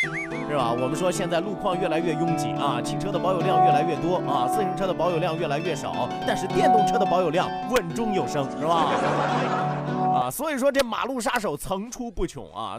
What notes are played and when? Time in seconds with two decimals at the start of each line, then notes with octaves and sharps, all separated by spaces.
0.03 E3 G4
0.31 A3 C4 B4
0.59 E3 D5
0.78 E5
0.87 A3 C4
0.97 A4
1.10 E3 G4 A4
1.43 B3 D4
1.72 E3 E4
1.99 B3 D4
2.27 D3 E4
2.56 A3 D4
2.84 D3
3.12 A3 D4
3.40 D3 F#4
3.68 G3 C4
3.96 D3 E4
4.16 F#4
4.24 G3 C4
4.34 F#4
4.53 D3 G4
4.81 A3 D4 B4
5.05 D3 G5 A5
5.28 A5
5.37 A3 D4
5.60 A5
5.65 C3 G5
5.93 F#3 C4 A5
6.11 F#5
6.22 C3 G5
6.50 F#3 C4 F#5
6.78 F#3 G5
7.06 C4 A5
7.34 F#3 G5
7.41 A5
7.48 G5
7.62 C4
7.90 B2 F#5
8.18 F#3 A3 D4
8.46 B2
8.75 F#3 A3 D4
9.03 D3 E5
9.16 F#5
9.29 F#3 B3 E5
9.59 D3
9.87 F#3 B3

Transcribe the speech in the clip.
是吧？我们说现在路况越来越拥挤啊，汽车的保有量越来越多啊，自行车的保有量越来越少，但是电动车的保有量稳中有升，是吧？啊，所以说这马路杀手层出不穷啊！